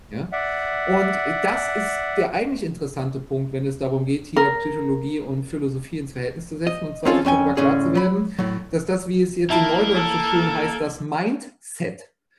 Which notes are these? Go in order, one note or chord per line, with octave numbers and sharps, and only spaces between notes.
D5 E5 F#5
A#4
D#5
C4 C#4 F4 G#4 A4
F2 C#4 G5 G#5
D2 A2 C#4 G#4
F#3 B5
A2 F#3
A#3 E4 A5
A4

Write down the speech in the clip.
Ja? Und das ist der eigentlich interessante Punkt, wenn es darum geht, hier Psychologie und Philosophie ins Verhältnis zu setzen und zwar sich darüber klar zu werden, dass das, wie es jetzt im Neudeutsch so schön heißt, das Mindset